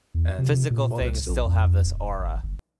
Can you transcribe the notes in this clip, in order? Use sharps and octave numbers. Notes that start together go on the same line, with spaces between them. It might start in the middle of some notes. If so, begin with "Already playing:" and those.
E2
C3
A#2
C2
A#1
F2
D#1
G#1
G1